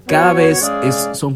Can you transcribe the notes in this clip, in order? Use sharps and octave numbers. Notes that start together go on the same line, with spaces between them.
B3 F#4 C#5
G#3 C#4 G#4 D5 F5